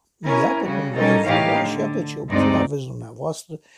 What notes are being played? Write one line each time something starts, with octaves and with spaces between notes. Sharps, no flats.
C#4 E4 A#4
C#3 G3 F#4
G3 C#4 D#4 A4 A#4
A2 E3 D#4 G4 C#5 F5
D3
D2 G2 G#3 C4 D#4 D5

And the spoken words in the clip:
Iată cum va evolua și iată ce opțiune aveți dumneavoastră